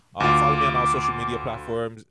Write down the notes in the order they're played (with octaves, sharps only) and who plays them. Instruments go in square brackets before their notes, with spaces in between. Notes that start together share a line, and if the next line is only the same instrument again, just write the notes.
[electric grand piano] D2 F4 [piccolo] D6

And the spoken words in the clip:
Um, follow me on all social media platforms.